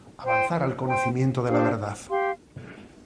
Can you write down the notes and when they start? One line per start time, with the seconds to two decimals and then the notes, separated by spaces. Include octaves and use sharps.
0.24 C5 G5 C6
0.86 C5 G5 C6
1.48 D4 G4 C5 F5
2.09 G4 F5 C6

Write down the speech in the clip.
avanzar al conocimiento de la verdad.